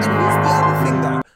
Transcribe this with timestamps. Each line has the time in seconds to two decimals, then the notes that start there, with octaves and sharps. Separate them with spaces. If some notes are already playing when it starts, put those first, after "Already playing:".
Already playing: G#1 G#2 A3
0.10 G#3
0.27 G#1 C6
0.45 G#2 A5
0.62 G#1 C6
0.80 C3